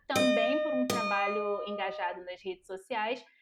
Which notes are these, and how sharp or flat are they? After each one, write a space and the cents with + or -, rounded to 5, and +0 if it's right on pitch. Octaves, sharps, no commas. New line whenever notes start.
D#5 -35
D#5 -30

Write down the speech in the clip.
também por um trabalho engajado nas redes sociais,